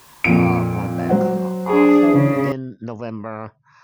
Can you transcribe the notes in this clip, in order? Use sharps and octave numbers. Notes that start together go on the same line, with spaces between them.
F2 A#2 D7
F#3 C5 F#5
D4 G#4
C#3